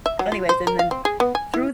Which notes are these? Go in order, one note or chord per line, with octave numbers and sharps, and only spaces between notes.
E5
F#3
F4
C5
A#4
F5
C4
G#4
B3
G#5
E4